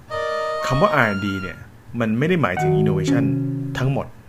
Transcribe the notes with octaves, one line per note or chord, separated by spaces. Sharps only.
A#4 D5 D#5
A#5 C#6
F6
D#3 F#4 F#5
C3 C#4